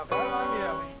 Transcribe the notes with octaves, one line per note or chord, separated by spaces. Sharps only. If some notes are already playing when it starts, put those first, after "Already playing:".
G3 C#4 B4 C#6